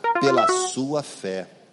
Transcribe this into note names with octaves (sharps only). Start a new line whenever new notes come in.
A#4
F4
F4
E5
F#4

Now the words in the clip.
pela sua fé.